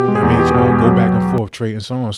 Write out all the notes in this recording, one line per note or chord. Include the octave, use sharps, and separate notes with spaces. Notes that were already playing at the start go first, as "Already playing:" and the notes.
Already playing: B2 G4
G#3
G#4
E2
E2 G4
B2
G#3
F#3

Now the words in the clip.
You know what I mean, uh, go back and forth, trading songs.